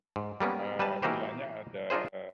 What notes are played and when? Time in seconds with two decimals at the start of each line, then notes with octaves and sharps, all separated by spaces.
0.16 G#2
0.40 G3 A#3 B3 C#4
0.79 G3 B4 G#5 A5
1.02 E3 A#3 D#4 F#4 G4 C5
1.90 D4 D#4 F4 G#4 C5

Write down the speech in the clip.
Uh, ada